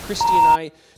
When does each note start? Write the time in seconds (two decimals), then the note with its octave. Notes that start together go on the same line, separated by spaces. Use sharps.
0.21 A#5
0.35 A#5